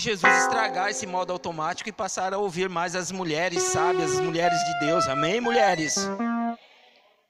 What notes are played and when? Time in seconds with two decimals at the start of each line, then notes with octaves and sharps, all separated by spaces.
0.24 C4 F#4 G#4 B4
3.56 F#4
4.44 F5
4.87 E5
5.44 G5
5.73 B6
5.97 G3
6.19 A#3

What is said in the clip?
Jesus, estragar esse modo automático e passar a ouvir mais as mulheres sábias, as mulheres de Deus. Amém, mulheres?